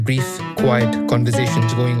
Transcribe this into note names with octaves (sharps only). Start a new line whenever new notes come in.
F#3
E3
A3
D4
C#4
E3
E3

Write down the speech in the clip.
brief, quiet conversations going